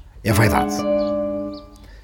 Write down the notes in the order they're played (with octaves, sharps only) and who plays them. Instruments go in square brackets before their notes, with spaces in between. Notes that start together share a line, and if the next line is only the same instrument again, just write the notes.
[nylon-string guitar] G#2 G#3 D4 E5
F#5
D5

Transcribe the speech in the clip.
é vaidade.